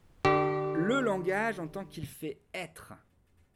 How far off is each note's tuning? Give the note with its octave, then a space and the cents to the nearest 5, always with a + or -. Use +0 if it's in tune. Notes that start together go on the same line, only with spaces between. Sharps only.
D3 +20 G4 -30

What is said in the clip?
le langage en tant qu'il fait être,